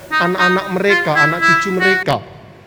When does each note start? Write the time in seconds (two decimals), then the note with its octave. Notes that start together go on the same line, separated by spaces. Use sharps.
0.12 D#4
0.39 D#4
0.89 F4
1.15 E4
1.41 E4
1.80 F#4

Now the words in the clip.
anak-anak mereka, anak cucu mereka